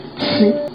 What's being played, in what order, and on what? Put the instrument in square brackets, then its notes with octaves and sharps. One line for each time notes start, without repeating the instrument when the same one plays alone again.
[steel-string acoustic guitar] D4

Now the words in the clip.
此